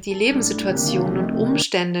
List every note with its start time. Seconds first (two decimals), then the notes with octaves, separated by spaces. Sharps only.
0.11 A4
0.31 A2 G3 D4
0.68 D2 C3 D#3 A#3 D4 G4
0.88 F4
1.01 A4
1.06 C3 F3 A3 D#4 G4
1.44 D#3 A#3 D4